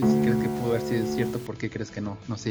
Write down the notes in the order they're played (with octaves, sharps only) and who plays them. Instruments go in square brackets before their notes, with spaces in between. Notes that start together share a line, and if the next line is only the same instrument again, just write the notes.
[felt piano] D2